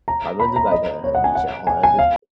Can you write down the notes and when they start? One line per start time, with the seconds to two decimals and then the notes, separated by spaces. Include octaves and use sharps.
0.08 A#5
0.40 B5
0.56 A#5
0.72 D#5
1.04 C#5
1.15 F#5
1.24 G#5
1.35 F#5
1.67 G#5
1.83 G#5
1.99 F5